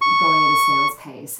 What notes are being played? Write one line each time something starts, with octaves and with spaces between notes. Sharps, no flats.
C#6